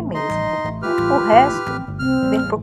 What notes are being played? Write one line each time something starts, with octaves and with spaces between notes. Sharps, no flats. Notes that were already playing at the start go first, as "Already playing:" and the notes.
D#4 D#5 C6
F4 G4 B4 F6
C4 F6
E2 F6